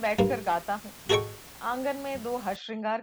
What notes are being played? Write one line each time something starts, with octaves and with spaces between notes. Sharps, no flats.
G2 A#3
F#4 G#4 A4 D#5 G5 C#6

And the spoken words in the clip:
बैठकर गाता हूँ। आँगन में दो हश्रृंगार